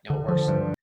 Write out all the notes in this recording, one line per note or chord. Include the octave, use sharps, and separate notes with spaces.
D3
F3
G2